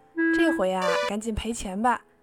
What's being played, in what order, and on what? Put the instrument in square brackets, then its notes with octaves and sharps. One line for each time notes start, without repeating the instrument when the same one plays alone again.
[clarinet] E4
[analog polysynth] D5
B4